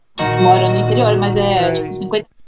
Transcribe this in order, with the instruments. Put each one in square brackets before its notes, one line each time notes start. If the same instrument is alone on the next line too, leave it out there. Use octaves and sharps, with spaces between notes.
[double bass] B1 A#2 [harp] D#3 [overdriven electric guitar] F#4